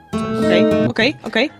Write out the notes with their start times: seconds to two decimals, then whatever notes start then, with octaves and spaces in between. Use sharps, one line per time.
0.13 A3
0.42 D#4
0.71 A3